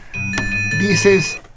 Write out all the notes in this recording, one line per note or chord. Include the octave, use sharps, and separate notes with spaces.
G2 D#7
G#2 A6
G#2 D#7
A2 A6
A2 D#7
A#2 D#7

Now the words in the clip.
Dices,